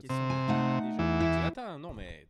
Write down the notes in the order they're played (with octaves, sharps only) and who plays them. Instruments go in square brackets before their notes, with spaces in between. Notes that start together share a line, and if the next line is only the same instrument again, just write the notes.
[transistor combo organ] C3
[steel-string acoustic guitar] G#5
A3 D#4 F#5
[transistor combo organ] E2 E3
[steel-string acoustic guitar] E4